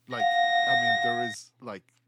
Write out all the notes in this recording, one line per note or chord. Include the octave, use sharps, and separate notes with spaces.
F5 F#5 A#6